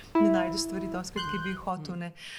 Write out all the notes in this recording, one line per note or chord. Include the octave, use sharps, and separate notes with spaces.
E4
C6 F#6 G6